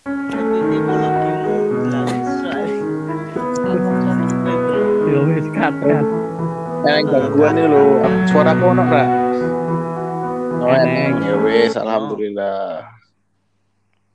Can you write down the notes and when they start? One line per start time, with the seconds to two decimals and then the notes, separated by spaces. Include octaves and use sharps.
0.06 C#4
0.33 A3
0.61 D#3
0.88 F#4
1.16 D#4
1.44 G#3
1.71 B2
1.98 F#4
2.26 C#4
2.54 G#3
2.80 D#3
3.08 E4
3.36 B3
3.64 F#3
3.90 B2
4.19 E4
4.46 B3
4.73 G#3
5.00 D#3
5.28 D#3
5.55 C#4
5.84 A3
6.10 E3
6.38 E3
6.66 B3
6.93 G#3
7.20 A2
7.48 F#4
7.76 A3
8.03 F#3
8.31 B2
8.59 B2
8.86 F#4
9.13 B3
9.41 E3
9.68 E3
9.96 F#4
10.23 B3
10.51 E3
10.78 E3
11.05 C#4
11.33 A3